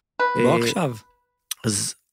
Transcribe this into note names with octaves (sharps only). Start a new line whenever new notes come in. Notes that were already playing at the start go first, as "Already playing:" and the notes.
B4